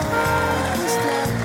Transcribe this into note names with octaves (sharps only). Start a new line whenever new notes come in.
A#4 C5
A#4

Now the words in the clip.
быстро